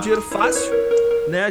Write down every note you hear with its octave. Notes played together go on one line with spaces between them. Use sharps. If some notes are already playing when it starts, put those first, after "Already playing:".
Already playing: D#4
G#4
E4 C#5
B4
E4 C#5
A#4
A#4
A#4